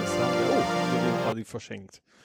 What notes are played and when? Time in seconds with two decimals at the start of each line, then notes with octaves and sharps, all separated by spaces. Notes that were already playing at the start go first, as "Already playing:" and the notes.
Already playing: G2 F3 D5 F5
0.15 A#4 D5
0.84 F2 C3 F3 G#4 C5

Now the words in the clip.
Ist, haben wir, Oh. haben wir den quasi verschenkt.